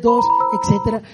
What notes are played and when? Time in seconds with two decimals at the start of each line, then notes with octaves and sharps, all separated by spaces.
0.07 C5 B5
0.18 A#5
0.24 E4
0.30 B5
0.40 C5 E6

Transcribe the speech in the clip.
dos, etcétera.